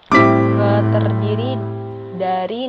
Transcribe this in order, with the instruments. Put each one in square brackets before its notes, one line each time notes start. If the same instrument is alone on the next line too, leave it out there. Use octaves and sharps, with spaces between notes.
[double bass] A2 [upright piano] G3 C4 E4 [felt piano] D6 B6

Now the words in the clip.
eh, terdiri dari